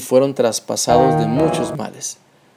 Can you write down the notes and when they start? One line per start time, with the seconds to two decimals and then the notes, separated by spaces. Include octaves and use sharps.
0.89 D#3 F5 G5
1.37 B1 A#2 E3 D#5